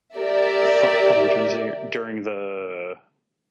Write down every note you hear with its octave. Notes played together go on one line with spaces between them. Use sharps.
G4 A#4 D5 E5